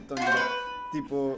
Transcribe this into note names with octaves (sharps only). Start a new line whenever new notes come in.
F4
F#4
C5
C#4
B4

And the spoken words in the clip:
Tonya. Tipo,